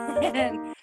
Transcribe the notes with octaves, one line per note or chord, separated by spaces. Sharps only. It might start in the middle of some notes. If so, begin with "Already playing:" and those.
Already playing: A#3 G4
A#3 D5
D#5
D#4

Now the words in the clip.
and